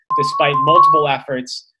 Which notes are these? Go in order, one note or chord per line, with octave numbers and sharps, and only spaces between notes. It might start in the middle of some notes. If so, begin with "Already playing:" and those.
C6
C#6
C6
C6
C#6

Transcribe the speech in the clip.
despite multiple efforts.